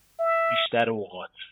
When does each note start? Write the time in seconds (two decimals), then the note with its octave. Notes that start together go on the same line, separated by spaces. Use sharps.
0.19 E5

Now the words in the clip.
بیشتر اوقات.